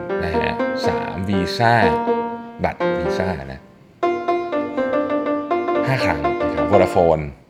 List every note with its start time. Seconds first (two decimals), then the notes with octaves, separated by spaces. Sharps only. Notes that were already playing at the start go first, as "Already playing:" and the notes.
Already playing: F3
0.09 G3
0.34 A#3
0.59 C4
0.83 A#3
1.33 G3
1.82 A#3
2.07 A#3
2.80 F3
3.05 G3
4.03 F4
4.28 F4
4.52 D4
4.77 C4
4.93 D4
5.10 D4
5.26 D4
5.51 F4
5.68 F4
5.75 D4
6.00 D4
6.24 F4
6.40 D4
6.57 D4
6.73 F4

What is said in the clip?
นะฮะ 3 Visa บัตร Visa นะ 5ครั้งนะครับ Vodafone